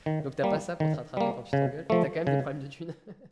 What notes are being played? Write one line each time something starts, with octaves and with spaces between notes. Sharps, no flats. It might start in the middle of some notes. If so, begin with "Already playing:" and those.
D#3
G3 A#3
D#3
G3 A#3
C#3
F3 A3
C#3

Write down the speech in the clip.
Donc, t'as pas ça pour te rattraper quand tu t'engueules. Et t'as quand même des problèmes de thunes,